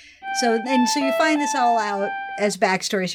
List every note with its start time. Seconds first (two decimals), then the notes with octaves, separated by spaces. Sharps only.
0.24 G5
0.67 A5
1.01 E5
1.38 A5
1.99 G5